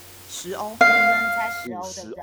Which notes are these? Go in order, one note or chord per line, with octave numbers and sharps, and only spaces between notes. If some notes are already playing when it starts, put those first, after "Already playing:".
F5